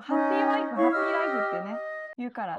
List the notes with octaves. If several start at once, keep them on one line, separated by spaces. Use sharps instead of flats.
C#4 D#4 D#5
E4 C#5 F5 C#6
G4 D#5 E6 F6
D#5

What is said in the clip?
ハッピーワイフ、ハッピーライフってね、言うから。